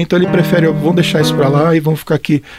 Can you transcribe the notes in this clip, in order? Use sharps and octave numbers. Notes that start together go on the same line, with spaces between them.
D#3 G3
D#3 B3